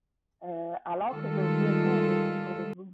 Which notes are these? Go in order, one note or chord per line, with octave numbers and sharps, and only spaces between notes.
D#3 G3 G#3 F4 A4